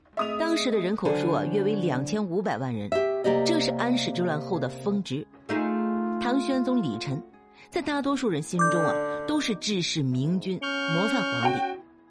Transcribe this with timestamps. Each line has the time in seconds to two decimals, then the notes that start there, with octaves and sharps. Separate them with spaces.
0.17 A3 C4 G#4 D#5 E5 D#6 F7
1.05 D3 F#3 C5 D5 G#5
2.92 G4 E5
3.24 C3 A#3 G4 D5 D#5
5.49 A3 D#4 F4 G#4
8.59 D3 D6 G6
10.20 G#2
10.62 C#4 C#6 F6 G6
11.43 C#4 F#4 G5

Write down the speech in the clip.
当时的人口数啊，约为两千五百万人，这是安史之乱后的峰值。唐玄宗李忱。在大多数人心中啊，都是治世明君、模范皇帝。